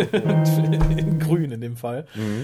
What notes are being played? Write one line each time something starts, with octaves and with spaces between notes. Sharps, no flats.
D#3 E3 D#4 C5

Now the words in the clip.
in grün in dem Fall.